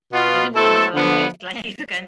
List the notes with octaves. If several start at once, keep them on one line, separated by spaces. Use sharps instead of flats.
B2 B3 F4
B2 A3 E4 A4 C5
D3 F3 B3